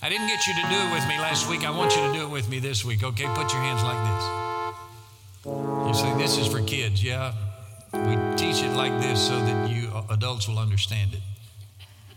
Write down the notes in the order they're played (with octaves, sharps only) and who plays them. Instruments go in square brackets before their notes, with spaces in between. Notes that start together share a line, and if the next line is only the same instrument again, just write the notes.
[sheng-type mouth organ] G#5 A#5
[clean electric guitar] A#2 F#3
D#2 D3
[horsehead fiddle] G#4 [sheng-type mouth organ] A#4 C5
[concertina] F4 A4
[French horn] A2 [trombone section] C#3
[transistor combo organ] G#3 E4 F#4 G5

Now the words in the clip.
I didn't get you to do it with me last week. I want you to do it with me this week. Okay, put your hands like this. You're saying this is for kids. Yeah, we teach it like this so that you uh, adults will understand it.